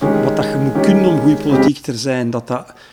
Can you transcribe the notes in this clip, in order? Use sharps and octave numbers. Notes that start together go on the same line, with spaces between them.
D#3 G#3 C#4 G4
D#3 G#3 C#4 G4
C#3 G#3 C4 G4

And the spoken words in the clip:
wat dat je moet kunnen om goede politiek te zijn, dat dat